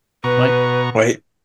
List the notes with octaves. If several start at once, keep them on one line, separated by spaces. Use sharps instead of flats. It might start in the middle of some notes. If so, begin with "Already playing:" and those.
B2 B4 A#5 C#6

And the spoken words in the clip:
Oui. Oui.